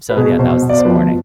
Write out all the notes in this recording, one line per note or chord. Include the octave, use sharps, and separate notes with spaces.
B4
B2 G#4
B2 C5
B2
D5
C5
F3 B4